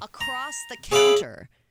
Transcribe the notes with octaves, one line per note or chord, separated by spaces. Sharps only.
A#5
G#4 C#5 E5 F5 B5 D6